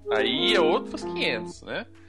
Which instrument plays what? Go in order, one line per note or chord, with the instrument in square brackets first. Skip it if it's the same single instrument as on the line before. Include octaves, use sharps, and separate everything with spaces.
[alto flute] G#4
[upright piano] C4 [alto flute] G4
[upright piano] C4 [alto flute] D#4
[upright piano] A#3 [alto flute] F4
[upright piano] G#3
F3
F3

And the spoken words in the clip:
Aí é outros 500, né?